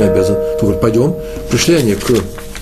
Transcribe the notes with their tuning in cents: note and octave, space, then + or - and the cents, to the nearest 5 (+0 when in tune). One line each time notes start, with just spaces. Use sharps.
A#4 +5 D#5 +0